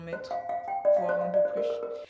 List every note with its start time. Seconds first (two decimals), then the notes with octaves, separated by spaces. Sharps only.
0.13 C5
0.31 F5
0.49 F5
0.68 G5
0.85 D5
0.97 F5
1.09 C5
1.21 F5
1.34 D5
1.45 C5
1.57 A#4
1.70 A#4
1.83 A#4